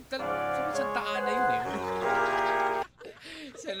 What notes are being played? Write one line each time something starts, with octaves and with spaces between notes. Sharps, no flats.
G#2 C#3 F3 D5 F5 F#5
G#3 C#5
G#4 B4 C5 F#5
F#2
A#2 E4 G4 G#4 A#4